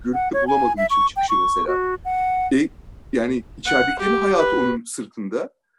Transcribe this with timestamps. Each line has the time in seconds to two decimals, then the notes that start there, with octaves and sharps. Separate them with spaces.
0.14 F#5
0.33 C#5
0.47 G#5
0.77 E5
0.90 C#6
1.16 G5
1.29 C#6
1.67 F#4
2.05 F#5
3.66 F#5
3.99 G4
4.38 B4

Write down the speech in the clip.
Görüp de bulamadığı için çıkışı mesela. E, yani içeridekilerin hayatı onun sırtında.